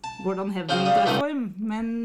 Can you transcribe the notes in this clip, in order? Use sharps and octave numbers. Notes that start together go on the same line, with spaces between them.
A5
C#3 F3 C4 F4 F#4
G3 D#6
C#2 G#2 C#3 A3 C4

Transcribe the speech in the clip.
hvordan hevnen tar form, men